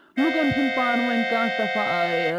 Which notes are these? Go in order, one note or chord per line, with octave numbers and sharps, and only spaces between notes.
C5 D#5 F5 F#5